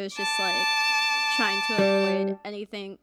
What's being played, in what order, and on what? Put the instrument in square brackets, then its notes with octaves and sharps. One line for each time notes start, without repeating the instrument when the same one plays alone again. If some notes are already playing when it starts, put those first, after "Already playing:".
[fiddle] A5 D6
[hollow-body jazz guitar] G3